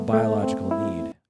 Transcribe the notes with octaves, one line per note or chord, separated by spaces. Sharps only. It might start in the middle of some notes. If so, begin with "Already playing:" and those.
Already playing: D3 G3 A3 B3
A3
C4
E4